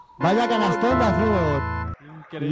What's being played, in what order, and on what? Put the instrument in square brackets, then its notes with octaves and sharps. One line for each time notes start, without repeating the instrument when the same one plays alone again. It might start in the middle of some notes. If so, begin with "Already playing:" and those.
[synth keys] C#4 [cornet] F4 [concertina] B4 A5 C6
[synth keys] E2 A2 [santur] E5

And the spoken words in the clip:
Vaya canastón de Alfredo. Increíble.